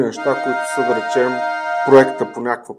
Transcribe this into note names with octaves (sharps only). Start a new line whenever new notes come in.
D#4 F5